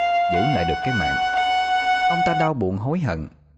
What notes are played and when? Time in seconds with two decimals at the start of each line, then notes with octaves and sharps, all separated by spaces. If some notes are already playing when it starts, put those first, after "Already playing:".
Already playing: F5
0.35 F#5
0.85 F#5
1.35 F#5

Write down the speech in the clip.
Giữ lại được cái mạng. Ông ta đau buồn hối hận,